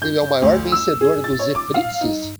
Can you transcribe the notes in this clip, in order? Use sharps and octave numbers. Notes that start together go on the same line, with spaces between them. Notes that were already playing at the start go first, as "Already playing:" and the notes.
G6
D2
E6
G#4
A6
C#5
D6
F5
D#4